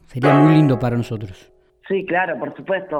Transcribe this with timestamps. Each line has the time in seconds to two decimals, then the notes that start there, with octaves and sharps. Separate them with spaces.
0.23 F#4 G#4 C5 C#5 D#5 E5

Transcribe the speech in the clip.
Sería muy lindo para nosotros. Sí, claro, por supuesto.